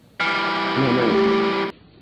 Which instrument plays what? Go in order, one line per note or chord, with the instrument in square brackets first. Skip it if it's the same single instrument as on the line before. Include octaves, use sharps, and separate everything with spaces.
[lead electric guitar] E3 G3 [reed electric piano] F6
[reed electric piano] A3 G4